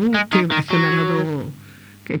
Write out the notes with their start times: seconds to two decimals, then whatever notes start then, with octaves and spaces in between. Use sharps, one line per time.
0.15 G#3
0.33 D#3
0.52 D#3
0.71 F#3